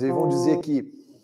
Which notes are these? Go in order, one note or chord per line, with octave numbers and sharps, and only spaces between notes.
F3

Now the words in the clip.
eles vão dizer que